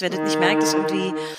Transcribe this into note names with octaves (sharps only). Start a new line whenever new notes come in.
D#3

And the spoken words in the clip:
Wer das nicht merkt, ist irgendwie,